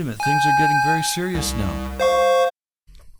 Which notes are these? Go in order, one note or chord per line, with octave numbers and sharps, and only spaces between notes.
G#5 G6
C2
C5 F5 C#6